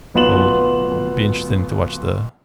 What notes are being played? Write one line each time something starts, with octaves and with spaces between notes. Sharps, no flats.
D1 B1 B3 F4 E7 F#7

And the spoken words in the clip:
well, will be interesting to watch the